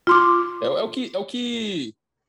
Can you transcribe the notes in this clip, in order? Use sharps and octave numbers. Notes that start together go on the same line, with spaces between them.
F4 C6 D6